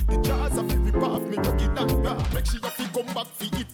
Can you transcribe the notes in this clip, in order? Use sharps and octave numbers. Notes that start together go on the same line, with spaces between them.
D3 F3 A3
C3 F3 G#3
E3 A3 C4 F4 G#4
F#2 D3 G3
C#3 F3 A3 C4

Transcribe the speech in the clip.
The jars a fi rip off me rugged and raw. Make sure you fi come back fi it.